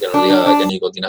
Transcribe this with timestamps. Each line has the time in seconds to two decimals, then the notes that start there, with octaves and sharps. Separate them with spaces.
0.14 D4
0.30 D4
0.46 D4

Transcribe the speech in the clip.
que nos diga qué nicotina